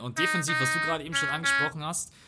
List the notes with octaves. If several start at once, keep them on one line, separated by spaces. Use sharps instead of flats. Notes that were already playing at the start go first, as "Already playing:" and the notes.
D#4
D#4
C#4
C#4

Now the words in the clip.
Und defensiv, was du gerade eben schon angesprochen hast,